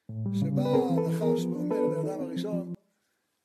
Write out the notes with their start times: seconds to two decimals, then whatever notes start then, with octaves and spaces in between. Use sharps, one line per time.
0.09 A2
0.26 G3
0.42 C#3
0.58 B3
0.65 B4
0.73 C4 G#4 A#4
0.90 E3
0.98 A4 B4
1.06 E3
1.22 B3 G#4 A#4
1.38 F3
1.55 D4
1.71 B3 A4 B4
1.88 D#3
2.03 D#4
2.20 C4
2.36 F3
2.52 F3